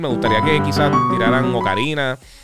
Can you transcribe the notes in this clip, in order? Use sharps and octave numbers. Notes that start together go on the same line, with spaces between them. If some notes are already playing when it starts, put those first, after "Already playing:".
E3 G3
G2 B5
D3 G3
G2
D3 G3
B2 C#6
F#3
B2
F#3
B5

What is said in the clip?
Me gustaría que quizás tiraran Ocarina.